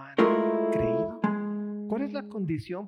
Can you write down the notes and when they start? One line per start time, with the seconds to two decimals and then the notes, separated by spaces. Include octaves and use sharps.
0.18 G#3 A3 E4 F4 A#4
1.24 G#3